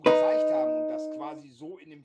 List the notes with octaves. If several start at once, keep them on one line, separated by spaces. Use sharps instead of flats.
D#4 B4